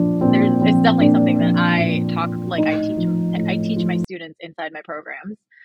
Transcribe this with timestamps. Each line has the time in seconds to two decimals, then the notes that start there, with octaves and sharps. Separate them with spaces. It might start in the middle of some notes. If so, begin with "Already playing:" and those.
Already playing: A#2 F3 D4
0.21 A#2 C4
0.61 F3 C4
1.00 A#2 D4
1.40 F3
1.79 A#2
2.18 F3
2.58 A2 D#4
2.97 F3
3.37 A2
3.76 F3